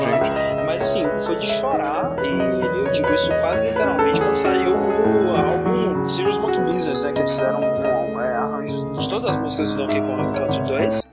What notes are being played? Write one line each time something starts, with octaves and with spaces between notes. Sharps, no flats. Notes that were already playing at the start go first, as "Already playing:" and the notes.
Already playing: C#3 D#5
E5
C#2
D#5
C#2
D#5
C#2 C#5
B4
G#3
A4
G#3
E5
D#3 D#5
C#5
E1
B4
F#3
D#5
E1 B4
C#5
E1
B4
C#5
E1
D#5
A2 C#5
B4
C#4
A4
A1
G#4
C#4 F#4
G#3
G#4
A2
E2 F#4
F#3
C#3
C#3 G#4
F#4
B3
F#4
B3
G#4
C#3 D#5
D#5
A3
D#5
C#3
D#5
A3
A3
C#3
G#1
G#1
G#2
G#2 E5
G#1
C#5
G#1
A2 C#5